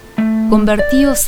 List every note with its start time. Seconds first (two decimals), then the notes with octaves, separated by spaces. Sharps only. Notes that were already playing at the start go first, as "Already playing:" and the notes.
0.18 A3
0.79 D5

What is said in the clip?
Convertíos